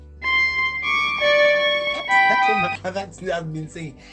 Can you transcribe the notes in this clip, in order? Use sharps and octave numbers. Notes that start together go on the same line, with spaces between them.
C6
C#6 D6
D5 C#6
C#6
G5 B5
D#6